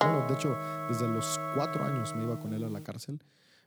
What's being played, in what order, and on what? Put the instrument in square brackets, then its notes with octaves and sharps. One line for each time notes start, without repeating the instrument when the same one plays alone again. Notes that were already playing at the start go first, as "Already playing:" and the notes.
[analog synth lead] D#3 [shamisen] G#3 [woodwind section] C#5 C#6 [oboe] E5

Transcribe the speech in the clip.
Bueno, de hecho, desde los cuatro años me iba con él a la cárcel,